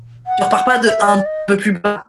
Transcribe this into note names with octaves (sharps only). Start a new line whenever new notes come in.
F#5
E5
D5
D#5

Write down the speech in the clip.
Tu repars pas de un peu plus bas.